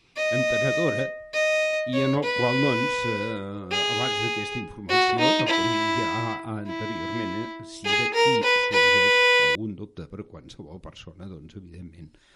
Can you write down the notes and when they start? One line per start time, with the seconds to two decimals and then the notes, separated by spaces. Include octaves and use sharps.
0.16 D#5
1.34 D#5
1.93 C#5
2.23 B4
3.71 G#4
4.89 F#4
5.19 D#4
5.48 E4
6.66 E4
7.85 G#4
8.14 A#4
8.43 B4
8.72 B4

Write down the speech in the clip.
entenedora i en el qual, doncs, eh, abans d'aquesta informació, tal com he dit ja anteriorment, eh, si d'aquí sorgeix algun dubte per qualsevol persona, doncs, evidentment,